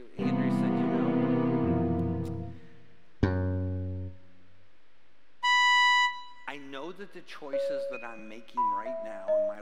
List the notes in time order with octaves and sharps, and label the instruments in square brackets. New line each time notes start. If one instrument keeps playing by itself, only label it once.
[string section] C3 B3 [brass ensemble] E3 A#3 [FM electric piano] G3
[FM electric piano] F#2 B2 F3
[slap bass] F#2
[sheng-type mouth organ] B5
[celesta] C#5
D#7
B5
E5
D#5